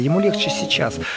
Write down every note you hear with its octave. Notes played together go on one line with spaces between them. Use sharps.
E5
G#3
C#4
G#2
C#3
E2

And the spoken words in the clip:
Ему легче сейчас